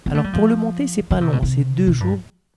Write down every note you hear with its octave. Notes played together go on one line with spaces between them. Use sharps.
B3
A3
G3
F3
D3
C3
B2
C3
B2
G2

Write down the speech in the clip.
Alors pour le monter, c'est pas long. C'est deux jours,